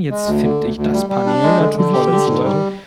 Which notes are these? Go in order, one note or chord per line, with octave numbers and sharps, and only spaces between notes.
G#3
D2
D3
D2
D2
G3
G3
D4
G#3
D3
D3
G4
D3
G#2
G3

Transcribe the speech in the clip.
Jetzt finde ich das Panel natürlich Vorletzte nicht. Seite.